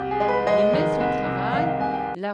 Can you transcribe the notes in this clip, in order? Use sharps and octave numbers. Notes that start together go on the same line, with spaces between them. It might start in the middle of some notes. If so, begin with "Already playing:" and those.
Already playing: C2 G4
G#4
G#3
B4
G#3 D#5
D#3
C2
C3
D#3 F5
G5
C2 G#5
G5